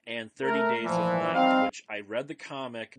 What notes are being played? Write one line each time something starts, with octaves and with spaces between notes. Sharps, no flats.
A3 A#4
A#2 E3 F3
G3 C4 D#4 F5